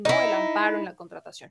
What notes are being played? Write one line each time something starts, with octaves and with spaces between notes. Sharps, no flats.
D#4 E4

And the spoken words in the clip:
¿no? El amparo en la contratación.